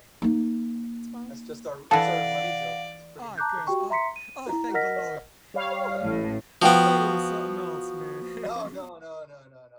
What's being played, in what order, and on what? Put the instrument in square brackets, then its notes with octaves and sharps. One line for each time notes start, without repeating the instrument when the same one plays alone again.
[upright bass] A#3 D#4
[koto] E3 A4 [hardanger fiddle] D5 [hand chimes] F5 F#5 A#6 [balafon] A5
[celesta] A5 A#5 D6 F#6 G6
F#4 G4 G5 C#6
E5 A#5 C6 B6 C#7
D#7
E4 A#5
A#4 D#5 F#5 F6 A#6 B6
[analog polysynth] G3 C#5 F5
[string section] A1 A2
[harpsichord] F3 B3 [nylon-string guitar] F#4 F#5 G5